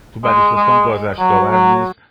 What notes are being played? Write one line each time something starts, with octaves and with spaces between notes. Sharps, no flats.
G#3
G#3
F#3
F#3